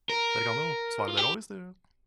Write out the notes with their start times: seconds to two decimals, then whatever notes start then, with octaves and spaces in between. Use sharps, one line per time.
0.09 A#4
1.08 F4
1.17 G4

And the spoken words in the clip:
Dere kan jo svare dere òg, hvis, dere-